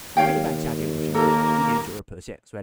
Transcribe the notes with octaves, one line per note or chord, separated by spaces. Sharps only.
D#2 C#5 F5 G5
A#3 A4 A#5